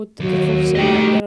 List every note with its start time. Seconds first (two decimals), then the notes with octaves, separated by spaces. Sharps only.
0.20 D#2 F#3
0.76 G3 A3 D#4 G4 D#5 G5